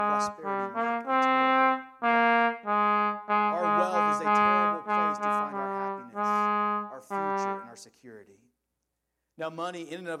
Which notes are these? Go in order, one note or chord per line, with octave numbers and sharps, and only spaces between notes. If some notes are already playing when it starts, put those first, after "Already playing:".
Already playing: G#3
G3
A#3
C4
A#3
G#3
G#3
G#3
G#3
G#3
G#3
G#3
G3
G#3
G3